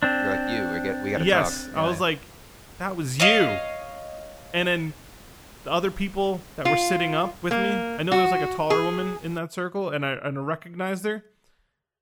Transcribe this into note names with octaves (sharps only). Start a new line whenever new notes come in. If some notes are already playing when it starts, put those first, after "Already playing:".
C4 D4
C#5 D#5 F5
F4
A#3
F#4
G#4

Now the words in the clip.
You're like you. We get. We got to yes, talk. I Yeah, was like, that was you. And then the other people that were sitting up with me, I know there's like a taller woman in that circle, and I and I recognized her.